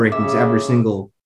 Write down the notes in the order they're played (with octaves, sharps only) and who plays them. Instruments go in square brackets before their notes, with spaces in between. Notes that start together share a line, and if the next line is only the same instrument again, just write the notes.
[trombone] C#3 [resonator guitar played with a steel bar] E5 [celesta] D6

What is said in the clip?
rankings every single